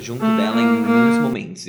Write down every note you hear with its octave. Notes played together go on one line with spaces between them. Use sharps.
A3
A#3
A#3